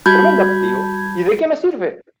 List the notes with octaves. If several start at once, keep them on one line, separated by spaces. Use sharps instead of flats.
G3 F#4 A5 B5 G6 G#6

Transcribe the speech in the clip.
Tremendo activo. ¿Y de qué me sirve?